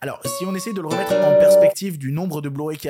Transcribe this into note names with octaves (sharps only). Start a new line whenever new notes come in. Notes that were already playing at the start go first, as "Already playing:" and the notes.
C#5
E2 A4 B4 G5
F#3 G3 D4 A#4 D5